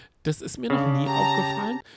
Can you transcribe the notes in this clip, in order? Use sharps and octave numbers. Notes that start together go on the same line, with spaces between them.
C#3 D4 F5
G4 A5 A#5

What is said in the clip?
das ist mir noch nie aufgefallen,